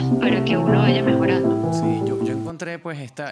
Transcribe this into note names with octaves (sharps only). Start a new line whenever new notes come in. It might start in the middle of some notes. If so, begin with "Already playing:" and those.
Already playing: C2
C3
B3
C2 A3
E3 A3
C2 A3
C3 C4
A2 C4
G3
A2 E4
E3
A2
G3
A2